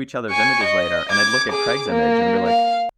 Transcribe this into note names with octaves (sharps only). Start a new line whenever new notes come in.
G#5 C#6
D#5
D6 G#6
G#4 D6
A#3
F5